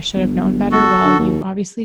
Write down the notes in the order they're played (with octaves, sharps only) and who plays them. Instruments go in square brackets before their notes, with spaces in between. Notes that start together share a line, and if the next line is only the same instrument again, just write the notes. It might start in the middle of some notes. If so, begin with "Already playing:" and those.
[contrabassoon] G1
[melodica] F#4 A4
[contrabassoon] D3
D#2